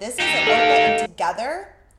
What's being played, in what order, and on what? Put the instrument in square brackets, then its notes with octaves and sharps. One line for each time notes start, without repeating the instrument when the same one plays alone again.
[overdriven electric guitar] D#4 G4
[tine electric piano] A4 F5